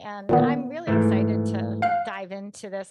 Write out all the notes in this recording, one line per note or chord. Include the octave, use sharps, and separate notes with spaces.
A#2 D#3 B3
G#2 E3 A3
F5 F6 F#6